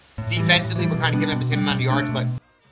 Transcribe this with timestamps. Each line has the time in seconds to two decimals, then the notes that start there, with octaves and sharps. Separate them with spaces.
0.18 A2
0.37 E3 G3
0.56 A2
0.76 E3 G3
0.94 B2
1.13 G3 B3 D4
1.32 B2
1.52 G3 B3 D4
1.71 B2
1.90 A3 D4
2.09 B2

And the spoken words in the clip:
Defensively, we're kind of giving up the same amount of yards, but